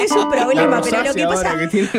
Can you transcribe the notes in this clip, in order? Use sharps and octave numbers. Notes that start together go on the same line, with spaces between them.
D4 B5
D#4 B4 C5 D5
E4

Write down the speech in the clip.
Es un problema, pero lo que pasa ahora que tiene.